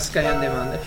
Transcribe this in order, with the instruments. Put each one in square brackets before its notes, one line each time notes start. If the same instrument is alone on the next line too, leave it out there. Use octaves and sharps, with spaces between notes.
[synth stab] A#4 E5 F#5 E6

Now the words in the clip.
Sky on Demand.